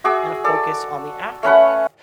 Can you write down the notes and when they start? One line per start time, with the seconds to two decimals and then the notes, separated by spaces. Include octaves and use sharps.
0.04 F#4 G#4 D6 E6
0.44 A4 D5
1.43 A3 C#4 B4 F#5